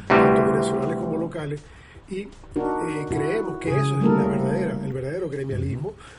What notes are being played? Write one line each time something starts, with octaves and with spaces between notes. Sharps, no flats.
D2 C3 E3 G3
D4 D#4 F#4 A#4
E4 F#4
C#3 G#4
G3 A3 A#3 E4 A4 A#4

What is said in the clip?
tanto binacionales como locales. Y eh, creemos que eso es la verdadera, el verdadero gremialismo